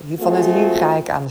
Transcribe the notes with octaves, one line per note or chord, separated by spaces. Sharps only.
A3 C4 F4 F#4 G#4